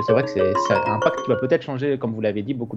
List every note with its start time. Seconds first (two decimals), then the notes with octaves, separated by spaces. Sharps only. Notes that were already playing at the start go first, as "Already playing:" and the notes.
Already playing: C6
0.08 G#4 C#5
0.23 D#4
0.39 G#4 C#5
0.55 F4 C6
0.65 C#6
0.71 C5 A#5
0.86 F4 A#5
1.02 C5 C#6
1.17 G4 C#6
1.33 C5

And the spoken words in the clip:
C'est vrai que c'est un pacte qui va peut-être changer, comme vous l'avez dit, beaucoup